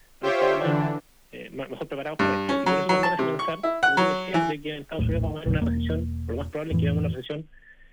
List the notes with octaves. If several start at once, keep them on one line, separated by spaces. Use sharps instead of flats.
F4 G4 C5 C#5 E5 G5
D3 E3 D4
G2
C#4
F#3
F#3
A5
C3
C#6
E4
F#5
F#3
E3
D#1 A#1 A2
B1 F#2 D3
E1 A#3
F2 A2 E3